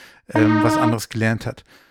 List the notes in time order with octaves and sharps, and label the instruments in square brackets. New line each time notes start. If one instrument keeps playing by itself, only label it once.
[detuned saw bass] D#4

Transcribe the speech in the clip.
ähm, was anderes gelernt hat.